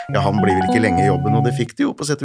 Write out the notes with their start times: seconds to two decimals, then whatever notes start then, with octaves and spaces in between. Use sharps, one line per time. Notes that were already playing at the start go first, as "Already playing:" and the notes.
Already playing: F5
0.09 C#3
0.38 F#3 F#5
0.50 G#5
0.61 F#5
0.69 B3
0.98 C#3
1.28 C#3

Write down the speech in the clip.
ja, han blir vel ikke lenge i jobben, og det fikk de jo på sett